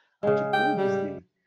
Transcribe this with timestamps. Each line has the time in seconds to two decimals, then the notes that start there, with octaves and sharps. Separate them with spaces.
0.23 C#3 G#3
0.53 G5
0.78 G3